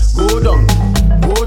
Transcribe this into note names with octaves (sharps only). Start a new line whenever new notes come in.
E4
A#2
G#2
G#5
G3
E3
E3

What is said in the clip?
Go down, go